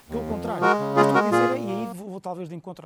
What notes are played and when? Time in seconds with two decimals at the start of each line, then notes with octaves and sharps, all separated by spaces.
0.08 D#2
0.26 F2
0.44 F3
0.61 G#3 F#4 A#4
0.79 C#3
0.96 G#3 F4 G#4
1.14 G#3 F#4 A#4
1.31 A#2 F4 G#4
1.49 A#2
1.67 A#3